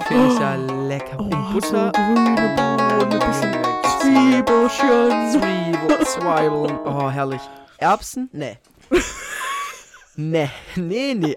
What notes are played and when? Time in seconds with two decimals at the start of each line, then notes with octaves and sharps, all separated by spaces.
0.01 G#4
0.05 F#3 A4
0.36 A3
0.69 F#3
0.99 C3
1.32 A3
1.63 D#3
1.94 G#3 G#4
2.16 F#4
2.26 C#3
2.37 E4
2.57 F#3 C#4
2.78 C#4
2.90 C3
3.00 C4
3.11 D#4
3.21 D#3 C#4
3.42 E4
3.53 D#3
3.64 F#4
3.84 C#3 F#4
4.00 E4
4.15 G#3 C#4
4.32 C4
4.47 A3 C#4
4.78 C3 C#4
5.10 G#3 D#4
5.42 C#3 E4
5.73 C#3 E4
5.89 E4
6.05 A3 C4
6.21 C#4
6.37 G#3 E4
6.68 D#3
7.00 C#3
7.32 C#3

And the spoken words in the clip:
finde ich ja lecker. Oh, In so Butter. grüne Mm, Bohnen mit bisschen Junge. Zwiebelchen. Zwiebel, Zwiebeln. Oh, herrlich. Erbsen? Nee. Nee, nee, nee.